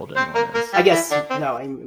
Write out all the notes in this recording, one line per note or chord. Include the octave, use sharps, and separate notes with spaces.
C4 C5
A#3 A#4
A#3 A#4
G3 G4
E3 E4
D3 D4
C4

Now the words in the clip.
old anyone is. I guess no. I,